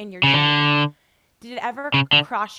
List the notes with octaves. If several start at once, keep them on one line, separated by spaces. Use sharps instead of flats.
C#3
D3
C#3
D3